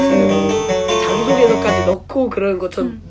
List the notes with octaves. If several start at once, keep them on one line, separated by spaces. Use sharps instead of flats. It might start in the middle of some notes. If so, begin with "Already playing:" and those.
Already playing: F#3
G2
D#3
A3
F#3
A3 F4
D#3
F#3
F#2
F#2 F#4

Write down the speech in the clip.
식으로 자기소개서까지 넣고 거전 음.